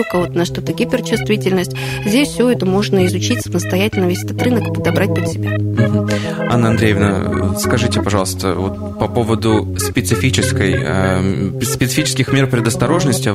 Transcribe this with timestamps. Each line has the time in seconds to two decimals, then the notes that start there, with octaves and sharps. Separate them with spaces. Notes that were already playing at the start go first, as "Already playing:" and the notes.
Already playing: E5
0.20 C3
0.67 E3
1.14 C3 F#5
1.60 C3
1.75 G#5
2.06 E3
2.53 C3
2.99 G#2 F#5
3.30 D#5
3.45 G#2
3.62 D#5
3.93 G#2 F#5
4.15 F#5
4.38 E3 F#5
4.61 G#5
4.85 G#2 F#5
5.16 E5
5.32 G#2
5.47 D#5
5.77 G#3 C#5
6.08 C5
6.24 E3
6.40 C5
6.71 F#2 C5
7.01 A4
7.18 G#3
7.32 F#4
7.63 F#2 F#4
7.94 E4
8.10 F#2
8.57 G#3
9.02 F#2
9.49 F#2 F#4
9.80 G#4
9.96 F#2
10.11 A4
10.42 C3 C5
10.73 C#5
10.89 C3
11.04 C#5
11.35 C3
11.65 A4
11.82 C3
11.97 C5
12.28 C3 G#4
12.59 E4
12.74 F#3
12.90 D#4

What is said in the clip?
у кого-то на что-то гиперчувствительность. Здесь все это можно изучить самостоятельно, весь этот рынок подобрать под себя. Угу. Анна Андреевна, скажите, пожалуйста, вот по поводу специфической, э, специфических мер предосторожности о